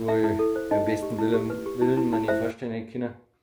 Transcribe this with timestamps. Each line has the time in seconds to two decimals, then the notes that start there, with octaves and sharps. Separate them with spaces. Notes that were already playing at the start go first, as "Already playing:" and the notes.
0.08 E4 E5
0.24 E4
0.39 A4
0.56 C5
0.71 D#4 D#5
0.87 D#4
1.03 G4
1.19 E4
1.34 G4
1.50 B4
1.66 G4
1.81 E4
1.97 E4
2.13 E4
2.28 C5 E5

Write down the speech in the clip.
war beim besten Willen, Willen mir nicht vorstellen können.